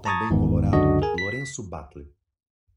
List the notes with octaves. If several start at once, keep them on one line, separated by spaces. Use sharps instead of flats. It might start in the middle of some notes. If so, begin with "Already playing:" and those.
A5 A#5 C#6 D#6 G#6 A6
G1 E2 G#2 D#3 B3
C#2 F#2 D3 D4 F#4 D#5
G#4 A#4 G#5
B6